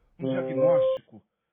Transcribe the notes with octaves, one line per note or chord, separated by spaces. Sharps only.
C3
C5